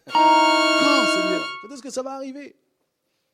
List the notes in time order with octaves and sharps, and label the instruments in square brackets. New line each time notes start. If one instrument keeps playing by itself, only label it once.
[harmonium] D#4 E4 [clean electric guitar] A#5 [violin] C#6 F6